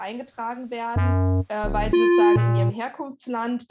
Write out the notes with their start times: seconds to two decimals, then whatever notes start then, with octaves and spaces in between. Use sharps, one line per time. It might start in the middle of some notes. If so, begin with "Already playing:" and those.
0.96 F#2
1.64 D1
1.93 F4
2.36 A#2